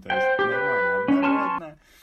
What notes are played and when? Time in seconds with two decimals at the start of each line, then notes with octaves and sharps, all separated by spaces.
0.10 C5 G5
0.39 G4
0.52 B4
1.08 C#4
1.23 G#5 A5 C6 C#6 F6